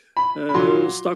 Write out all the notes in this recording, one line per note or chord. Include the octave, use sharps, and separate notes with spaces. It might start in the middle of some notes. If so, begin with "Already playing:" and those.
B5
B5
A#2 F#3 C6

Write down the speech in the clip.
é, está